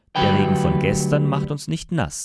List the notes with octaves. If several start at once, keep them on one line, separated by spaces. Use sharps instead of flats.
D2 F#3 G3 B4 G5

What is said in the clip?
Der Regen von gestern macht uns nicht nass,